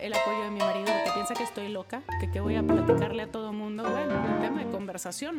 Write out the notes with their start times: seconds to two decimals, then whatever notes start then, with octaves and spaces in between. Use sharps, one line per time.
0.14 C5 E5 A#5 C6
0.60 D#5 E5 B5 C#6
0.86 E4 D5 A5 A#5
1.06 F5 D#6
1.35 G4 A#4
2.09 F2 A#6
2.44 D#2
2.69 A#2 E4
2.89 F#2 D#3 A#4 G6
3.84 G2 F#4 C5 D5 D6
4.10 D2 G2 C3
4.24 G#3 A3 D#4 F4
4.40 A#4
4.55 G2 A#3